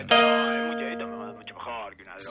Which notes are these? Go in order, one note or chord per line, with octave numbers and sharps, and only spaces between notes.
A#3 D#5